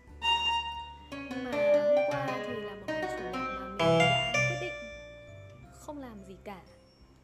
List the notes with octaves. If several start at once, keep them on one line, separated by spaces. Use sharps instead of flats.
A#5
C#4
B3
D4
D4
G5
C#3
G#3
D#4
F#4
B3
C4
E3
F5
D5